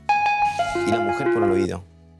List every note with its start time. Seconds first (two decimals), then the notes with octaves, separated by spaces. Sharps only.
0.09 G#5
0.26 G#5
0.42 G#5
0.59 F5
0.75 F4
0.92 F5
1.09 G#5
1.26 F4
1.42 F5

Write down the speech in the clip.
y la mujer por el oído.